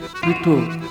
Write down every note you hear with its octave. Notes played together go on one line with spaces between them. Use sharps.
F4
F#4
E3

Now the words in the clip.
plutôt